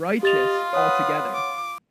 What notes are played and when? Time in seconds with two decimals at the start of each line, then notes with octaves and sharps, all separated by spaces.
0.23 F4 G4 D#5 A6 F7
0.73 B4 C#5 F#5 D#6
1.35 D6